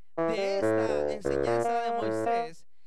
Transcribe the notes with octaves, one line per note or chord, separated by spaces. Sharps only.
E3
G3
A2
D2
C#2
A#2
A#3
A2
A#3